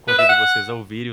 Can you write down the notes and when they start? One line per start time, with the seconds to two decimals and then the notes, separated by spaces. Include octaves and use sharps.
0.08 B4
0.18 E5
0.29 F#5